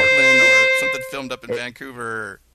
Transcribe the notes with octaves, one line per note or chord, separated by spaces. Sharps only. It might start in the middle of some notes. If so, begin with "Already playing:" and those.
Already playing: C5